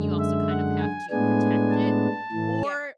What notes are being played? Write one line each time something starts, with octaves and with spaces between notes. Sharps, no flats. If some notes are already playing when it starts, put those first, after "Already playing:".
Already playing: F#2 D3 G#3
E5
F#5
G#5
A2 G#3 B3 D4 G#5
A5
A2 E3